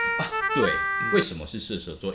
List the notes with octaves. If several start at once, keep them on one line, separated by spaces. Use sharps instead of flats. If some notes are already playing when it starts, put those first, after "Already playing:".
Already playing: A#4
A4
G4
A4
F4
G4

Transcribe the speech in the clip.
啊，对，为什么是射手座？